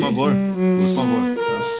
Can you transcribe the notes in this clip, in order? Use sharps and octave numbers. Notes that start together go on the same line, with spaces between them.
G3
F#3
B3
A#4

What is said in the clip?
favor, por favor. Tá.